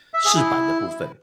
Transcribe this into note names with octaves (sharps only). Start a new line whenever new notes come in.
E5
G#4
E4